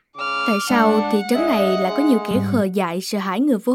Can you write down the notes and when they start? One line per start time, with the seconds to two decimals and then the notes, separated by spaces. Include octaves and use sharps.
0.16 C#3 D6 F6
0.70 G#3 D4 F#5
1.35 D4 G#4 D#5 E5
1.87 G#3
2.31 G#2 G3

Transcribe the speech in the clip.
Tại sao thị trấn này lại có nhiều kẻ khờ dại sợ hãi người vô